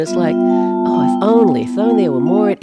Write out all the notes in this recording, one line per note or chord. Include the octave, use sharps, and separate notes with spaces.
G3 B3 F4 E5
G5
A5
B3 E4 G5
B3 F4
F5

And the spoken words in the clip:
it's like, oh, if only, if only they were more at